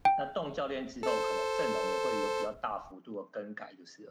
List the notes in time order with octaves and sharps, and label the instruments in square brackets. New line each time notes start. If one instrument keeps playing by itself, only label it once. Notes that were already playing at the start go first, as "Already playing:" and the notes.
[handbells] G5
[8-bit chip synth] A4 C5